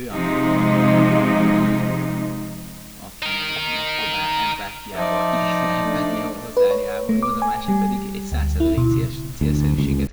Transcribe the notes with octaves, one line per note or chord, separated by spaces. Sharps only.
C3 F3 G#3 D#4
D#4 A#4
F3 D#4 D5 E5
A3 D4
B4
C#5
A3
D6
G#5
G3
D2
E4
B2
C#3
D2
C#2